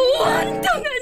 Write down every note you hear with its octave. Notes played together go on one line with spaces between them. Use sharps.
A#4
C3 D#3 F#3 A3 C#4 G4 A4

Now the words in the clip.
원통한